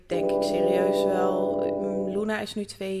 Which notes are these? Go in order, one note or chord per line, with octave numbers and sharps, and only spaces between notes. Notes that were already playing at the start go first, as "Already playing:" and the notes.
C#2 G2 E3 G3 B4